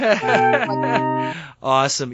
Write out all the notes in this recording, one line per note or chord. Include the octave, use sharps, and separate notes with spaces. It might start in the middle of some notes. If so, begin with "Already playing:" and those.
B2 A4 G5
C3 D#4 A#5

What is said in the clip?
awesome.